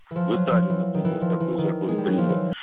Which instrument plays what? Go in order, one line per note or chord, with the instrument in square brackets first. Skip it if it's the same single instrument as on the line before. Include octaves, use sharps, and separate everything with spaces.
[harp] E3 F3
F#3
F3
E3
D#3
E3
F3
E3
D#3
G#3
G3
F#3
F3
E3